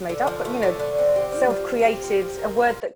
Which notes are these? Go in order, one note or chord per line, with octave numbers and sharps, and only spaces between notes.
D3
F3
A3
D3
D3
C4
G4
F3
F3
C4
G4
F3
F3
A#3
F4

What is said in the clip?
made up, but you know, self created, a word that